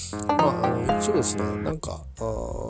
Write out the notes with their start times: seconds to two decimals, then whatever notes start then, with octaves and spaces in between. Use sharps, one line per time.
0.13 G#2
0.29 D4
0.39 F3 D#4
0.64 G#2 G4
0.89 G#3 F5
1.14 G#2
1.39 G#2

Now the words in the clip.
まああの一応ですね、なんか、あ